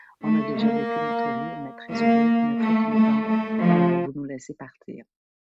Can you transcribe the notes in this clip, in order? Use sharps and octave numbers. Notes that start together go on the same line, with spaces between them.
A3
A#3
A#3
A3
A3
A3
F3